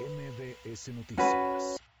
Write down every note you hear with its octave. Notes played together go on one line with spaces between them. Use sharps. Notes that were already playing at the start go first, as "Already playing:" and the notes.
Already playing: B4
C#4 F#4 B4